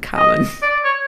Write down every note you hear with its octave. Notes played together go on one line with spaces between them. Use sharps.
D#5
D5
C#5